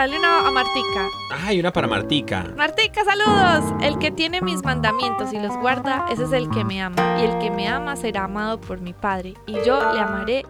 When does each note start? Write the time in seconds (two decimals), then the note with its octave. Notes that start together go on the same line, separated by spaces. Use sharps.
0.11 G4 C#6
1.76 A2 C#4 B4
2.62 D#5
3.26 F#2 A2 D#3 B3 G5
3.93 G2 F#3
4.42 F#3
4.65 D#2
4.88 C5
5.03 G4
5.19 C4
5.35 G#3
5.49 B3
5.70 B3
5.85 C#4
5.99 F4
6.17 D#3
6.50 A2
6.97 F3 A#3 G5
9.54 A4 A#4 D5
9.80 A3 D#6 F6 F#6